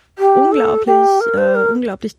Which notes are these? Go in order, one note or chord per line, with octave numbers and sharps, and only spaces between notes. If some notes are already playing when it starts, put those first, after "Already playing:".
G4
A4
G4
A#4
C5
A#4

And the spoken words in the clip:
unglaublich, äh, unglaublich